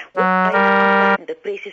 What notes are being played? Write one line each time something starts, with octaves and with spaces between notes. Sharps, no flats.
F#3
G3 A#4